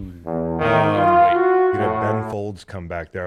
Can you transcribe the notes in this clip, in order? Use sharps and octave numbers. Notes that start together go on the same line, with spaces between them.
E2
D#3
F4
F#4
A2